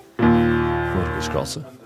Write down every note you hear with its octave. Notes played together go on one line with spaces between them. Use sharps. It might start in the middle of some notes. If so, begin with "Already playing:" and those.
D#2 A#2